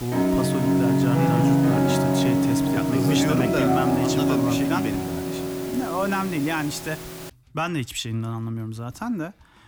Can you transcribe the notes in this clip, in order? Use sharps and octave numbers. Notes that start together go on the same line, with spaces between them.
F#2 D#4
C#3
F#2
C#3
E3
C#3
F#2 D#4
C#4
F#2 C#4
D#3
D#3
D#3
F#2
C#4
E2 D#4
B2 E4
E2 F#4
C#4
B2 D#4
E2 C#4